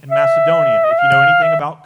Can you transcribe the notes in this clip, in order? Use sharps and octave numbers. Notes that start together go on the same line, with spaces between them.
E5
D#5
E5
F5
E5